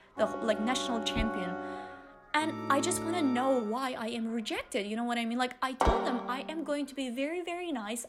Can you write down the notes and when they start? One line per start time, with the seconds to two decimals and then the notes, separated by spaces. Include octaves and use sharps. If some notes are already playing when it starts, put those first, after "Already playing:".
0.17 G2 C#4 F#4
2.41 A2 D4 D#4 F#4 A4 A#5 D6
5.81 G3 A#3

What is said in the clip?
the like national champion and i just want to know why i am rejected you know what i mean? Like i told them i am going to be very very nice.